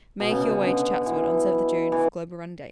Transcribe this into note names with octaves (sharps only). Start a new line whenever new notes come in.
B2
C#3
B2
D3
E3
E3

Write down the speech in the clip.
make your way to Chatswood on the 7th of June for Global Running Day.